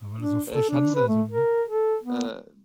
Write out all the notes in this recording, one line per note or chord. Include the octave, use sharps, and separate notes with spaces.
D4
A4
D4
B4
A3
A#4
A4
B3